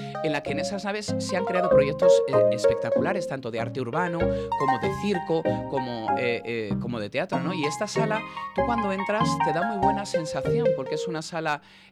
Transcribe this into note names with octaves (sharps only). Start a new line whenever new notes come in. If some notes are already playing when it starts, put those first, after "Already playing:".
Already playing: C#3 G#3 F5
D#5 G5
C2 A#2 G3 C#4 C#5 F5
G#2 F3 G#3 C4 C5
C5
A#4
F5
D#5
C#5
C#2 C3 D#3 G#3 C4 C5
A#4 C#5
A#2 G#3 D#4 C5 D#5
A#4 C#5
C#5
G2 F3 A#3 C#4 C5
A#2 G3 C#4
A#4
C5
C2 A#2 G3 C#4 A#4 C#5
A#5
C6
G5 A#5
F2 C#3 G3 G#5 C6
G5 A#5
C2 A#2 G3 C4 D#4 G5 A#5
G5 A#5
G#2 G3 C#4 F5 G#5
C#2 C3 D#3 G3
C3 F3 C4 D#4 A#5 C#6
G#5 C6
F2 D#3 G3 C4 D#4 A#5 C#6
C6 D#6
A#5 C#6
C2 A#2 G3 C#4 G#5 C6
G#5 C6
A#5 C#6
F2 D#3 A#3 C#4 G#5 C6
G5 A#5
F5 G#5
C#2 C3 G3 C#4 G5 A#5
C5
F2 C3 D#3 A#3 C#4 A#4
C5
A#4